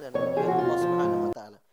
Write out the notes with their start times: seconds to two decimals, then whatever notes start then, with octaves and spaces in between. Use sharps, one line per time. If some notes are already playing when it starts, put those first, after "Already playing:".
0.14 F2 C#5
0.36 F3 G#4
0.48 F#4
0.58 F2 F4
0.81 F3
1.03 G#2